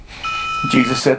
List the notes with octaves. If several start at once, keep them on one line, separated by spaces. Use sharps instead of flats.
E6 D#7 F#7